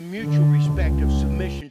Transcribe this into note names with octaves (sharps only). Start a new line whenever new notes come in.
D3
C#2